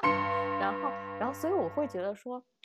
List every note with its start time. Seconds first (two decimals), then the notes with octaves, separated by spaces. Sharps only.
0.03 G2 C6 C#7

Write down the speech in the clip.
然后然后所以我会觉得说